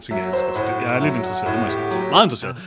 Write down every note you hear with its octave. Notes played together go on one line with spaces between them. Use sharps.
F#3 E5
C5
A2 F#4
F#3 E4
F#4
A2 F#4
G4
F#3 G4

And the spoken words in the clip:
ting, jeg elsker. Så det, jeg er lidt interesseret, det må jeg sige. Meget interesseret.